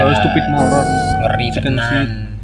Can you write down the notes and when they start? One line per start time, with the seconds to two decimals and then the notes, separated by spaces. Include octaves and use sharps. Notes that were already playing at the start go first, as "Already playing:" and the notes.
Already playing: F#2 C#3 A3
0.13 A5
0.19 F#5
0.57 F#2 D#3 A3 C4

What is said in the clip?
Oh, stupid moron. Ngeri tenan.